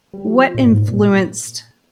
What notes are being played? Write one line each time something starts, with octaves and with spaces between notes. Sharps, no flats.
G3
F3
A#2
G#2
A#2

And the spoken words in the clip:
What influenced